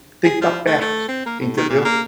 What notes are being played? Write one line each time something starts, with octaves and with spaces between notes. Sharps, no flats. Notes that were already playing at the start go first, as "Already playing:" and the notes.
G#4
F3
A3
A3
C4
A#3
A2
D#3
A#2
A#3